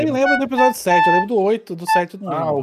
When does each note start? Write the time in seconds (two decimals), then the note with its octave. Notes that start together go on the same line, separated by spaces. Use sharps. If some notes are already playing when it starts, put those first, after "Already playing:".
0.25 F#5
0.57 A5
0.90 A5
1.87 A5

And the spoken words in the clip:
Eu nem né? lembro do episódio 7, eu lembro do 8, do 7 do 9. Ah, o